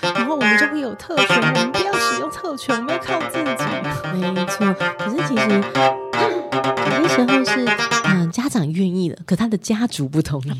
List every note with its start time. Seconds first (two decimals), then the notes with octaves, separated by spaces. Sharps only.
0.03 F3
0.15 G3
0.41 G#3
1.17 G3
1.29 F3
1.42 D#3
1.55 F3
1.74 G3
1.93 A#3
2.69 A#3
2.89 C3
3.08 C3
3.20 A#2
3.34 C3
3.46 C3
3.59 D3
3.67 A#2
3.71 C3
3.84 D3
4.04 D#3
4.22 F3
4.36 F3
4.47 G3
4.61 G3
4.80 F3
4.99 F3
5.18 D3
5.36 C3
5.50 C3
5.62 A#2
5.75 C3
6.13 A#2
6.52 C3
6.64 C3
6.77 A#2
6.85 D3
6.90 C3
7.04 D3
7.09 C3
7.28 G3
7.47 G#3
7.67 G#3
7.79 A#3
7.91 A#3
8.04 D#3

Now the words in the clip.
然后我们就会有特权，我们不要使用特权，我们要靠自己。没错，可是其实有些时候是。嗯，家长愿意了，可他的家族不同意。